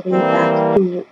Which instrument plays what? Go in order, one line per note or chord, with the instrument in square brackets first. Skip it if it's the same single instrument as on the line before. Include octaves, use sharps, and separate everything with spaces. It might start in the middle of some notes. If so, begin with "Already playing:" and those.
[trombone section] E3 G3 A#3 C4